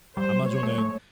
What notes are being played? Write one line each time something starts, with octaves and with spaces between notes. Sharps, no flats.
G3 C5
F#3
G#3 C#5
A3
A3